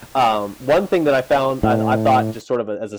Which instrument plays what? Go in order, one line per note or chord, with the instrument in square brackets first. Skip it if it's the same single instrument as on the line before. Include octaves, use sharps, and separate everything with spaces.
[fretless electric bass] A2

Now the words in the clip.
Um, one thing that I found, I, I thought, just sort of a, as a